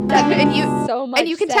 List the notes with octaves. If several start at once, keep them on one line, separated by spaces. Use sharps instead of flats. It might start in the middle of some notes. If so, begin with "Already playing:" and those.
Already playing: C#2 B2 G#3
C#4
D4
C#2 B2 G#3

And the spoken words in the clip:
that makes and you so much and you can sense.